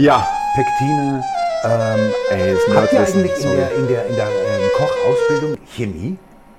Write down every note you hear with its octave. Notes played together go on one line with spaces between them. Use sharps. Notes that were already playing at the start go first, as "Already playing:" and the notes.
A5
G5
G#5
G5
F5
E5
D5
C#5
C5
B4
C5
C5
A#4
C5
D5
C#5
C#5
C#5
C#5
C5
A#4
B4
C5
B4
C#5
B4
C5
B4
A#4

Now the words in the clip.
Ja. Pektine. Ähm, habt ihr eigentlich in der, in der, in der ähm, Kochausbildung Chemie?